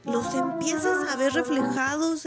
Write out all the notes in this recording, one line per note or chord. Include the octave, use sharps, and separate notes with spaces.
C#3 E3 A3 C#4
C4
F4
F4
E4
E4
D#4
F#4
D4
C4
C4
B3
C4
B2 G3 B3 C#4 D#4 G4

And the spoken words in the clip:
los empiezas a ver reflejados